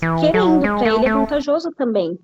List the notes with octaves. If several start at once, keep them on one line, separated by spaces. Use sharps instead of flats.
E3
F#3
G#3
A3
A3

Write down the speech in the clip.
querendo, para ele é vantajoso também.